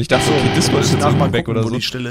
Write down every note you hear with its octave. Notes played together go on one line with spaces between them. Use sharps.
G2 C#3 E4 G4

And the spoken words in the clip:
ich dachte, so, okay, Discord ist jetzt irgendwie weg gucken, oder so. wo die Stille